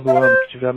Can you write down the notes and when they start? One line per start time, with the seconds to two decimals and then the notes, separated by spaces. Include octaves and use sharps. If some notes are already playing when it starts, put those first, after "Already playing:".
0.07 E5
0.14 F5
0.21 C5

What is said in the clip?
do ano, que tiveram